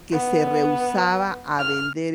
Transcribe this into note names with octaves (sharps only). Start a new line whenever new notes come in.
B3
F6